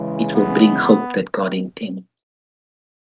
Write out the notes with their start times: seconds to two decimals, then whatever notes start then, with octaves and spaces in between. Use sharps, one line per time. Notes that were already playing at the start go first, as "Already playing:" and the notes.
Already playing: C#3 E3 G#3
0.35 B3